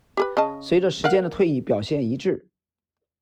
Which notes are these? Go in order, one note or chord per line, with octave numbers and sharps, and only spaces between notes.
G4 G#4 B4
C#3 D#5 A5
A#4 F5 F#5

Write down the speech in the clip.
随着时间的推移表现一致，